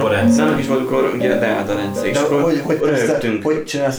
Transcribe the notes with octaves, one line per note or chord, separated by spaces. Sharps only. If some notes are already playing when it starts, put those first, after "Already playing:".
C#3 A#3 C5 E5
B3 E4 A4
E2
A2 G#3 C#4 D4 D5
C3
G#4 B4 C5 D5